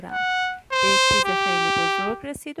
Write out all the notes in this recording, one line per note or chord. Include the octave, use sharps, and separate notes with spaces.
F#5
C5
G4